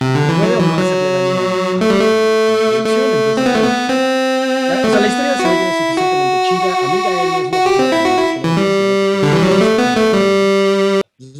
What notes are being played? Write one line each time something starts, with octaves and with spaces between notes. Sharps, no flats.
C3
D3
E3
F#3
E3
F#3
A3
G3
A3
A3
C4
B3
A3
B3
C4
A3
B3
F#4
E4
F#4
F#4
G4
C4
E4
F#4
E4
E3
G3
D3
E3
F#3
G3
A3
B3
A3
G3